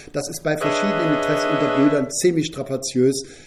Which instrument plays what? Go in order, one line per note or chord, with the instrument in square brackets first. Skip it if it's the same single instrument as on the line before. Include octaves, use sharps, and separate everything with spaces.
[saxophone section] D4 G#4 B4 C#5 D#5 E5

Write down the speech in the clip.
Das ist bei verschiedenen Interessen unter Brüdern ziemlich strapaziös.